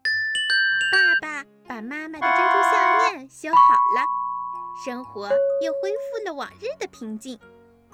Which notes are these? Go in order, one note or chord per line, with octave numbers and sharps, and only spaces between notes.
A6
F#7
G6
F7
G6
E4 F4 F#5 C6 C#6
B5 C#6
C#5